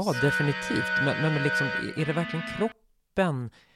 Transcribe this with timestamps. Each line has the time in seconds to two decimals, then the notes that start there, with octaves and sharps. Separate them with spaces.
0.12 F#3 B4 D#5 F#6 G6
1.97 A3 B3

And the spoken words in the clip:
förstås. definitivt. Men, men liksom, är det verkligen kroppen?